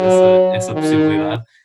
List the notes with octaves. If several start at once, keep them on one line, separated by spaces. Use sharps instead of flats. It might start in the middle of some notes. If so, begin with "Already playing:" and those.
Already playing: F#3
D#3